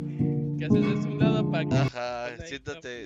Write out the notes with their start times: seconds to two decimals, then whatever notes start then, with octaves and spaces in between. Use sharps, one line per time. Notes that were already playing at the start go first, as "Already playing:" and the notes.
Already playing: D3 F3 A#3
0.19 D3 F3 A#3
0.70 D3 F3 G#3
1.21 D3 F3 G#3
1.71 C3